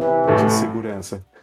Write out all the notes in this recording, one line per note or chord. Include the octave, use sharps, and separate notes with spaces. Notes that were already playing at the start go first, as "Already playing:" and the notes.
Already playing: C3 E3
A1 A2 A3